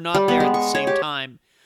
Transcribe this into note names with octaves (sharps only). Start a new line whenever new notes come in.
G3
B3
G#3
C#6
C#5
G4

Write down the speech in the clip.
not there at the same time.